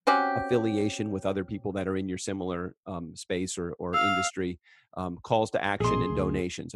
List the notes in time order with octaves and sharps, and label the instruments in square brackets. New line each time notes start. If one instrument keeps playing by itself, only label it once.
[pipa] C4 C#4 F#4 G4
[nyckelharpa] F5 [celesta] E6
[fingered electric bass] A#1 B2 [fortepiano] G#4 C6
[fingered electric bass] D2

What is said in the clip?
affiliation with other people that are in your similar um, space or, or industry, um, calls to action, and donations.